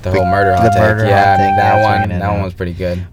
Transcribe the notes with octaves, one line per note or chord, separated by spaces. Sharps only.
F5
G5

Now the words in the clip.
the whole murder hot the take. murder yeah, hot I mean take, that yeah, one that one was pretty good.